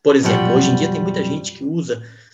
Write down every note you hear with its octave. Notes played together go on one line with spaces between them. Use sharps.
F#2 B2 F3 G3 F#5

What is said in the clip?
Por exemplo, hoje em dia tem muita gente que usa